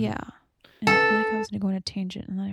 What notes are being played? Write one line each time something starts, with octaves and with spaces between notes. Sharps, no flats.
A4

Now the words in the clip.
Yeah. And I feel like I was going to go on a tangent and then I